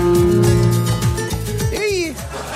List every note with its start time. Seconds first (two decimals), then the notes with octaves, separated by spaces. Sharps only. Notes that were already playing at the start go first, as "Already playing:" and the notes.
Already playing: F3
0.18 A#1 A#2 G#3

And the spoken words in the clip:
iyi.